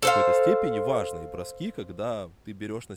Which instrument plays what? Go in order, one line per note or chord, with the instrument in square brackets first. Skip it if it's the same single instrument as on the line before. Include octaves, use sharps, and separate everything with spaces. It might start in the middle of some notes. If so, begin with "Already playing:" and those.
[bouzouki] A4 C5 F5